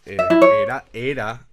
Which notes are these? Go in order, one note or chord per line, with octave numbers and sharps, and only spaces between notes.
E5
E4
C#5